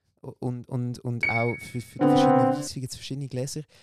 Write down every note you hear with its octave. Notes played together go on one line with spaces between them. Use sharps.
C#7
D3 B3 C4